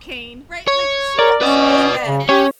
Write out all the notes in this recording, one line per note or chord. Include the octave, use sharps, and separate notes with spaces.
C#5
A#4 D5
C#4 B4 D#5
C#3
C#4 G4 C#5